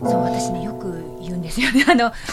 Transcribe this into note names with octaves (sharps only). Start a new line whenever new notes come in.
B2 F#3 A3 B4 F5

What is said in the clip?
私ねよく言うんですよね。あのも